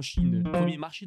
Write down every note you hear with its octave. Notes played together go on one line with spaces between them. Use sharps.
F3
D#3
F3